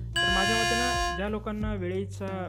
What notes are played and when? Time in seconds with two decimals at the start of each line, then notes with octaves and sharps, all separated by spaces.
0.16 F4 G#6 F#7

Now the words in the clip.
तर माझ्या मते ना ज्या लोकांना वेळेचा